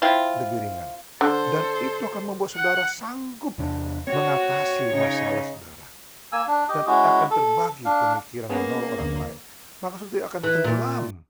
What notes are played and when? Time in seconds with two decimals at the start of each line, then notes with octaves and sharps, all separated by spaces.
0.02 C4 E4 F4
1.21 D3 A4 C5
2.54 F#5
3.58 E2 C3 D4
4.07 C4 F#4 C#5
4.90 C#3 D#4
6.32 A#3 G#5 E6
6.47 D4
6.69 G4 D#5
6.87 G#3 C#4 E4 F#4
7.31 A4
7.85 D4 F5
8.49 A#3 B3 C#4 G#4
9.00 D2 D3
10.43 E3
10.64 A#2